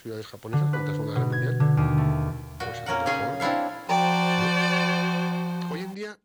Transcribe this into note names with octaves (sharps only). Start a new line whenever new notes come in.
D3
B4
B2
G#6
D3
D#2
A3
A#2 F#4
A#3 C#4 A#4 F#5
C#3 C#4 D#4 G#4 C#5
C4 D4 E4 C#5 F5
F3 F#4 C5 D5 G5 A#5